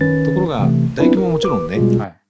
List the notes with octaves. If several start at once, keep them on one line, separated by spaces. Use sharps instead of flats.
D#3 C#4 B4 A6
C3 E3 A3
B3 C4 D4 E4 B4
A#4
B4 D6
B2 G3 G#3 F4 G#4